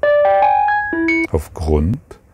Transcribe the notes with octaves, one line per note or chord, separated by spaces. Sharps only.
D5
G5
G#5
G#6
E4
C#7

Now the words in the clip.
Aufgrund